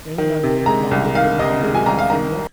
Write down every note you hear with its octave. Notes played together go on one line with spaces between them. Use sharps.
D#3
C3
G#3 A#5
C2
D#3 F5
C3 D#5
G#3
G#5
C2 A#5
F5
D#3 A#5